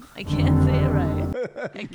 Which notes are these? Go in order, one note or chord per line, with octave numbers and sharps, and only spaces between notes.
F#1 F2 D3 D#3 G3